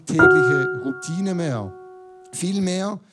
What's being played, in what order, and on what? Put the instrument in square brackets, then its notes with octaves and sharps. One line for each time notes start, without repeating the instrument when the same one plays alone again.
[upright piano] F#4 F6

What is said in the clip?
tägliche Routine mehr. Vielmehr